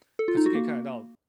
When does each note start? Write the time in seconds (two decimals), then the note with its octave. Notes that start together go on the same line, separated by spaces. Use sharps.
0.19 A4
0.28 F4
0.37 D#4
0.46 F#4
0.55 A#3